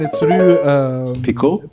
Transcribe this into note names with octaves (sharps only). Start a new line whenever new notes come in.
F5
C#5
A4
F5
C#5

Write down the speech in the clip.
It's Rue um, Picot?